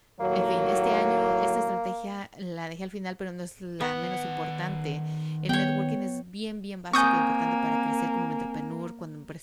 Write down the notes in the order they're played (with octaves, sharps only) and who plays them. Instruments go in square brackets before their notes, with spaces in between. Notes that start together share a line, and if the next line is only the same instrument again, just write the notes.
[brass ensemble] D#2 A2 F#3 [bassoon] A#3
[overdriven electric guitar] D#3 F#5 [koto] B3
[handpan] B3 [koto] C#5 G5
[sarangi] A#3 [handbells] C4 G#5 [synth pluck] C#6 D#6 G6